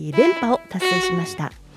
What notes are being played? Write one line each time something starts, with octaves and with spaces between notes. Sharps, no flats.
E4
F#4